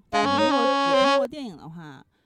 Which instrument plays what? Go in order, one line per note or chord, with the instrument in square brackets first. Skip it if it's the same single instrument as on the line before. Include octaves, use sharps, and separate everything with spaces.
[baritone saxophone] G#3 [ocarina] F5
[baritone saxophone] C#4
[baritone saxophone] D#4 [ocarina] C#5
[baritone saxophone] C#4
[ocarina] C5
[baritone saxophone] C4 [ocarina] C#5
[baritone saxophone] C#4